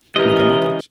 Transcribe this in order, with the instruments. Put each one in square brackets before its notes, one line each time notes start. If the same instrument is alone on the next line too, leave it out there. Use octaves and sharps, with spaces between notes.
[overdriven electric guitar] C#2 [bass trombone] E3 [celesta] G4 [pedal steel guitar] A#4 D#5